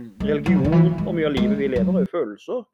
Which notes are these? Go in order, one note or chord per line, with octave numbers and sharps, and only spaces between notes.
G#3
F#3
C#3
D#3
E3
G#3
G#3
F#3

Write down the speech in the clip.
Religion og mye av livet vi lever, er jo følelser.